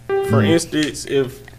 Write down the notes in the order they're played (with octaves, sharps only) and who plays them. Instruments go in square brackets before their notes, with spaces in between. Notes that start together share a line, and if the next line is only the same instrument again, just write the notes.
[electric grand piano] G4